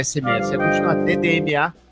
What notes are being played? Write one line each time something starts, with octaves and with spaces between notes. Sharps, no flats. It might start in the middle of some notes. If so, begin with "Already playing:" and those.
G2 D3 F3 D5 F5
D#5 G5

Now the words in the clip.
SMS ia continuar. TDMA.